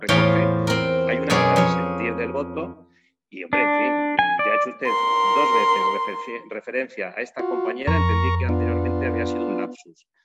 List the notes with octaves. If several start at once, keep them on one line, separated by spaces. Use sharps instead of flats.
E2 A2 F4 C5 C#5 G5
C4 A#4
F#2 B2 G#4 C#5 D5
F2 C#5
D4
G#5
D5
A#4 C6
F4 F#4
F2 A#4 A#5 C#6
B3 D4 F4